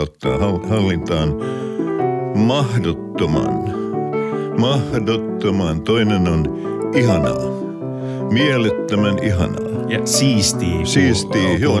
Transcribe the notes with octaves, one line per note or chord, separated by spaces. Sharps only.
A2 A4
A3
F#3
A2
A2
A3
C3 G4
A3
E3
G4
C3 F#4
C3
A3
G3
A2
G3
A2 E4
G3 E4
F#4
A2
A3 G4
D3 F#4
A3 A4
D3 G4
A3
D3
A2
A3
F#3
A2
A2
A3
A2 F#4
G3
E3
A2 G4
A2 A4
B4
G3 E5
C3 D5
G3
E3
C3
C3
G3
C3 C5
A3
B4
E3
C3 C5
C3
A3
A3
B2
A3
B2 D5
A3
B2
G3
D3
G3
D3 C5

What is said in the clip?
ottaa hallintaan. Mahdottoman. Mahdottoman. Toinen on ihanaa. Mielettömän ihanaa. Ja siistii. Siistii, joo, joo